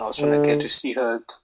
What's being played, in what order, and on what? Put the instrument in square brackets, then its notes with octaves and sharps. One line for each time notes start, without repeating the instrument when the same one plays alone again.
[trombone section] D3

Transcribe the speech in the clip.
I was trying to get to see her,